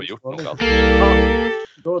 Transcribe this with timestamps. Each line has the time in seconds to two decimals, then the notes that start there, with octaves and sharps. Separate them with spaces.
0.61 C2 A#3 G4 A4